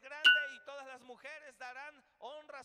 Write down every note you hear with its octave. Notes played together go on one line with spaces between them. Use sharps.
F#6 F7 F#7